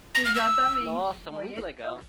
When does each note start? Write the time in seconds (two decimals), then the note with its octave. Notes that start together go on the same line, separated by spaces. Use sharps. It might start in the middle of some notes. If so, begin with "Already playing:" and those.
0.15 A#6
0.25 F6
0.35 E6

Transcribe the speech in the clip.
Exatamente. Nossa, Foi muito esse- legal.